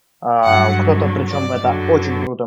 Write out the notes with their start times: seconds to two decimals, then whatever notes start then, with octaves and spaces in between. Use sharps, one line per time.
0.43 G2 D3 F#3 F#5
1.30 D5
1.59 F#2 D3 F#3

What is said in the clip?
А, кто-то, причем это очень круто